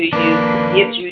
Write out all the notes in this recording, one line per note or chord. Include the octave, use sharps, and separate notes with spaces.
D#2 F3 A#3 D4 B4